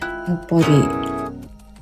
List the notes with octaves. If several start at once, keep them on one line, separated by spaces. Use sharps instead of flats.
E4 F4 G5 F#6
F#2 B2 A3 C#4 E4 G#4 A#4 D#5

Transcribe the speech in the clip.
やっぱり、